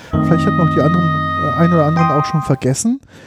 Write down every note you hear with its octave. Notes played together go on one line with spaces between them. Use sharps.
F#2 D#3 A3 C4 D#5
G5 C6 D#6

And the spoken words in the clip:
Vielleicht hat man auch die anderen, äh, ein oder anderen auch schon vergessen,